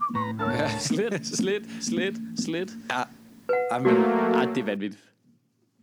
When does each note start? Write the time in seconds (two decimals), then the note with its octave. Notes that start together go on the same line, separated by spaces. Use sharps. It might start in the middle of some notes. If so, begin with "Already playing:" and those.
0.15 A2 B4 A#5
0.39 D2 A#4 C#5 A5
3.49 B4 F#5
3.85 F#3 A3 A#3 F#4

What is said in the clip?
Ja. Slet, slet, slet, slet. ja. Ej, men Ej, det er vanvittigt.